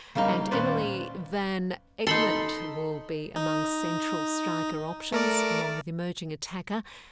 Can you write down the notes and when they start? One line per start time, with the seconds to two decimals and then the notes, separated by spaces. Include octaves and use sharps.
0.15 C#3 G3 A#3 D#4
0.51 D#2 A#2 C#4 B4 C5 D5
2.07 D#4 A4 B5 C6
3.36 D#4
5.12 A3 A#4 D5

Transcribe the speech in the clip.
and Emily Van Egmond will be among central striker options, along with emerging attacker